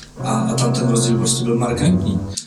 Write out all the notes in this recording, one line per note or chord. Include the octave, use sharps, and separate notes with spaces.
C3 F#3
E2 G2